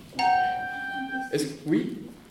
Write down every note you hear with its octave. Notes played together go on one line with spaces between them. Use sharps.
F#5 G5 A#5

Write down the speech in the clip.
Est-ce que, oui?